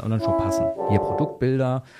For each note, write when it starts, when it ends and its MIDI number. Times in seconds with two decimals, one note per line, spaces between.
0.20 0.67 61
0.20 0.67 64
0.77 1.32 37
0.77 1.32 42
0.77 1.32 50
0.77 1.32 53
0.77 1.32 55
0.77 1.32 69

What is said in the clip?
Online-Shop passen. Hier Produktbilder,